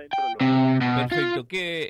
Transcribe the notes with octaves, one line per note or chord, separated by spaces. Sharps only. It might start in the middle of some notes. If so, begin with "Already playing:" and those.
G5
C3
B2
F4